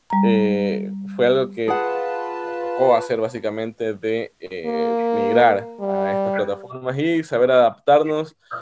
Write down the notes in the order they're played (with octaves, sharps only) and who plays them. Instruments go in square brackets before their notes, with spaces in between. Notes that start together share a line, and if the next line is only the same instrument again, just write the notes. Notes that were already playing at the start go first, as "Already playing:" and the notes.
[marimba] G3 A#5
[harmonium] F4 B4 A5 [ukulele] G#4 F#5
[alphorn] A#3
G3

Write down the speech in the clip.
eh, fue algo que tocó hacer básicamente de eh, migrar a estas plataformas y saber adaptarnos.